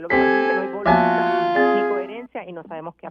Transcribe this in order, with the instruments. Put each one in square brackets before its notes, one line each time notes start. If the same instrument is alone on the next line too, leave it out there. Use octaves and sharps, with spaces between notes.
[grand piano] C4 G4 B6 [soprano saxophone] A4 [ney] G#5
[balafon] F3 A#3 B3 [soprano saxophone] F4 [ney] F#4 [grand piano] E5 G#5 A5
[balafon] C4 D5 [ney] G#4